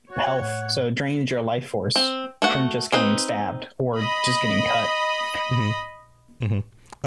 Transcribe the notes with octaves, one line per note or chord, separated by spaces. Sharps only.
F#4 C#5
A2 F#5
C4
A3 F#4 F#5
C4 D#4 B4
D#5 B5